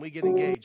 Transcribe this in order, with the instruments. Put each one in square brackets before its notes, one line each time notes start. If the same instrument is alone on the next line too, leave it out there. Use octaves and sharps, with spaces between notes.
[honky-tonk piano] F#3 F#4